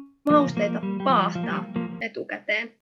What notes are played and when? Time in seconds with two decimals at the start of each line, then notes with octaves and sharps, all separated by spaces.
0.30 F3 A#3
0.57 F3 A#3
0.83 G3
1.00 G3
1.10 F3
1.35 F3
1.43 A#3
1.49 G3
1.76 F3 A#3